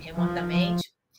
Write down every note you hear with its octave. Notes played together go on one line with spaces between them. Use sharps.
F3